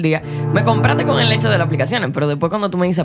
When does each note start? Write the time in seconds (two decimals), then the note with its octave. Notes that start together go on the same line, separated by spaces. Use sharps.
0.18 A#2 D3